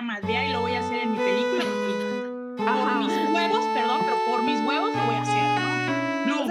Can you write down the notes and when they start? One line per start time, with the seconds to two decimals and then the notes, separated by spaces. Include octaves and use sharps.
0.23 F#2 A4
0.70 B3
1.17 B3 B4
1.65 G#3
2.11 B3
2.58 G#3 A4
3.05 D4 A4
3.53 A3
4.00 F#4
4.47 D4
4.94 B2 G#4
5.26 G#4
5.41 D4
5.57 F#4
5.88 C#4 E4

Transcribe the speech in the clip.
madrear y lo voy a hacer en mi película porque por mis huevos, perdón, pero por mis huevos lo voy a hacer, ¿no? Bloom, O